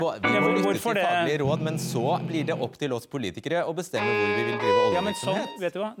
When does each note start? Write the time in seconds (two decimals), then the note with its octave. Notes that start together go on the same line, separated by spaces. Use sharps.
0.24 F#3 D4 B4 F#5 D6
1.44 C3 E3 F3 A3
3.96 G#3
4.61 B4
4.94 A#5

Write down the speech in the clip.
vi må lytte til faglige råd, men så blir det opp til oss politikere å bestemme hvor vi vil drive oljevirksomhet. Ja, sånn, vet du hva?